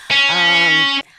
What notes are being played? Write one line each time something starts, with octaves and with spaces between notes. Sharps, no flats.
C#4